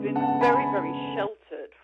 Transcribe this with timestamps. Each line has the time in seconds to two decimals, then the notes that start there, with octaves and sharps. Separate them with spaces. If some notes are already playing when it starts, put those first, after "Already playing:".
Already playing: C#3 G#3 B3 D4
0.16 F#5 A5
0.41 G#5 B5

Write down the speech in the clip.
been very very sheltered